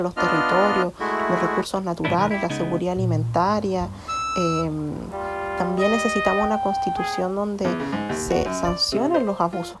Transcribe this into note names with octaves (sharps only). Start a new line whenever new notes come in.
B3 D4 F4 D#5 F6
G#3 A3 E4 F#4
G#2 C3 E3 F#3 D4 E4
B1 D#3 G4 A#4 B4
E4 G4
C#3 G#3 B3 D#4
A#2
G#2 G#3
G2
E6
G3 F4
D#5
G5
G#4
E2
C#3
G#2
D#2
F#4
F#2
D5
C3
C5
F4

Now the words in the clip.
los territorios, los recursos naturales, la seguridad alimentaria. También necesitamos una constitución donde se sancionen los abusos